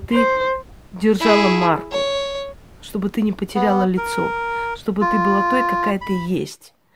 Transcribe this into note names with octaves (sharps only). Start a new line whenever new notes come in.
C5
E4 G#4
C#5
B3
A#4
F4
B5